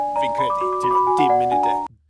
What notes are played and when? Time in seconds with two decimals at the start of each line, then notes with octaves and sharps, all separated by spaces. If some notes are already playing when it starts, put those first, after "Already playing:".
Already playing: D4 D5 G#5
0.16 D5 A#5
0.38 D5 B5
0.50 D6
0.61 F#4 D6
0.73 D6
0.84 F#4 B5
0.91 D6
0.95 B5
1.07 F#4 G#5
1.19 F#5
1.29 D5 F#5
1.41 F#5
1.51 D4 G#5
1.63 A#5